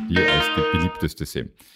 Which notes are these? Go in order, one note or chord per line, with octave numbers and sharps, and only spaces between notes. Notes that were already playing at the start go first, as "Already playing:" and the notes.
Already playing: A3
D#4 A#4
F4
D#4
A#4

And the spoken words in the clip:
die als die beliebteste sehen.